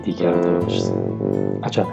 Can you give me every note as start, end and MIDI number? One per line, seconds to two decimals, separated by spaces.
0.20 0.60 41
0.66 1.11 30
1.19 1.56 31